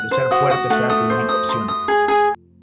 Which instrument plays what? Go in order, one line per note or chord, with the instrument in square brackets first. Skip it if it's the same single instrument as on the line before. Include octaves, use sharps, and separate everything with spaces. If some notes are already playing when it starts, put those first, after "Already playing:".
Already playing: [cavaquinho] F#5
C5
[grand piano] F#4 [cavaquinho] D#6
[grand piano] F#4 [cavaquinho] D#6
[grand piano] A3 [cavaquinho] F#5
[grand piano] A3 [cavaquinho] D#6
[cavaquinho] C5
D#6
C6
D#6
G#4
G#4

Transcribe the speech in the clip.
que ser fuerte sea tu única opción